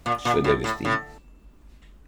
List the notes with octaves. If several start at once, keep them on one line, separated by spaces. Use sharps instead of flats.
A#2
A#2
A2
A2
A2